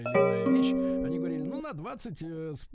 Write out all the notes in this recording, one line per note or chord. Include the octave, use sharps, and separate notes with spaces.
D#5
F#3 A#4 C#5
C4